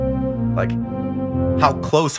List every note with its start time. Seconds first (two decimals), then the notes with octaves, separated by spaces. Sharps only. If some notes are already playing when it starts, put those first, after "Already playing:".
Already playing: C2 A#2 C4
0.37 A#1 A#2 A#3
0.83 G1 G2 C4
1.31 G1 F2 C3 C4